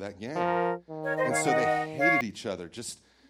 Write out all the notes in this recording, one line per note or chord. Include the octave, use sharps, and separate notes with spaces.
F3 A#4
D#3
A#4 C#5
C5 D#5
C#5 F5
D#5 F#5
C#5 F5